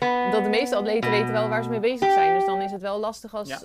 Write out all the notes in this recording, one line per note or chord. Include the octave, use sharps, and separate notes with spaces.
B3
B2
G4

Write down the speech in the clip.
dat de meeste atleten weten wel waar ze mee bezig zijn. Dus dan is het wel lastig als, Ja.